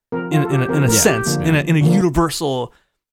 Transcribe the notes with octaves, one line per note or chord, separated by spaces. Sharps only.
F3 C4 A#4
F4
A4
G4
F3 C4 A#4
A#4
G4
D3 F3 A#3
D3 F3 A#3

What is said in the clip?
in in a, in a Yeah, sense, in a in a universal